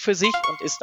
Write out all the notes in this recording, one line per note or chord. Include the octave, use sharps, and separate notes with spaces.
C6
F5
C#6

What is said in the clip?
für sich und ist